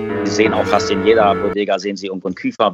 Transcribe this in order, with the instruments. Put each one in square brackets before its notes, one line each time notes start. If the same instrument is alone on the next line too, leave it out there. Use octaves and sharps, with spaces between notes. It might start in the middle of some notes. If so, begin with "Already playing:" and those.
Already playing: [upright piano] A2 [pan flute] G#4
[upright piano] G2
G#2
F#2
[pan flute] B4
A#4
A4
[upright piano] F#2